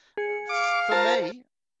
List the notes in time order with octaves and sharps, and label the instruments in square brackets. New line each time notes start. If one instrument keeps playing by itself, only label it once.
[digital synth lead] G#4 [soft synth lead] C#7
[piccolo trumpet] F5 [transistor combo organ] D6
[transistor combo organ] F4 A#4 A5 [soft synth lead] C5